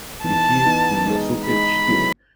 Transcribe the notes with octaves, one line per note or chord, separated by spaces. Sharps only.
E3 B3 D#4 A5
E3 B3 D#4
G#3 D#4 G#4
G#3 D#4 G#4 B5
F#3 B3 E4 A4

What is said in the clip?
пяти Су-34.